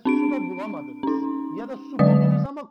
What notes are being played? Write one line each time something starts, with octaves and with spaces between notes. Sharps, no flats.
C4 D4 D7
C#4 D#4
D3 F#3 G#3 D5 D#6